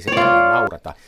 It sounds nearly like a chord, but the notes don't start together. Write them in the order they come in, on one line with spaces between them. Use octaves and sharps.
C#5 D5 F4